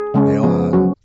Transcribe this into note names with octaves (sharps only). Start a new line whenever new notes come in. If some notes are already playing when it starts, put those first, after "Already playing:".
Already playing: G#4
C#3 G#3 C#4
F3 B3 G#4
F#3 C#4 F#4